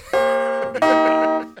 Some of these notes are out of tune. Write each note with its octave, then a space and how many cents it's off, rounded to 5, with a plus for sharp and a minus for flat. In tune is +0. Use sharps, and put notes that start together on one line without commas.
A#3 +0 G4 +35 C5 +40
A#3 -10 D#4 +30 G4 +0